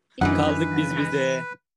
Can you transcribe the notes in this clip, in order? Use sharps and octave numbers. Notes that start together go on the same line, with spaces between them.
F#2 D#3 E3 D4 D#4 B4 F#5